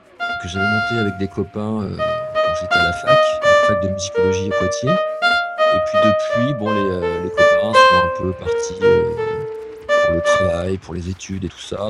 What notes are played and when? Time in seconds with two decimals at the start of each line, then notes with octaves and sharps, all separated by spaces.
0.20 F5
0.56 F5
1.99 D#5
2.35 D#5
2.71 F5
3.07 D#5
3.43 D5
4.15 A#4
4.51 D5
4.87 D#5
5.22 F5
5.58 D#5
5.94 D#5
6.30 D5
6.66 C5
7.02 A4
7.38 D5
7.74 C5
8.45 A#4
8.82 A#4
9.18 A4
9.89 D5
10.25 D5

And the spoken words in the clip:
que j'avais monté avec des copains quand j'étais à la fac, la fac de musicologie à Poitiers. Et puis depuis, bon, les, les copains sont un peu partis pour le travail, pour les études et tout ça.